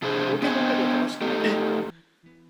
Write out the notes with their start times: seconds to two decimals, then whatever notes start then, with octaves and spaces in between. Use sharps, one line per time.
0.02 C3 D4 E4 G#4 C5
0.42 B3 D4 C5 D#5 G5 G#5
1.21 A3 D#4 G4